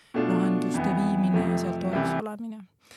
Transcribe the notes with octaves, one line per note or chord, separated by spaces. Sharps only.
B2 A3 D4 F4
F2 E3 B3
F2 C3 F3 A3
C2 C3 E3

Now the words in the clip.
lahenduste viimine ja seal toeks olemine.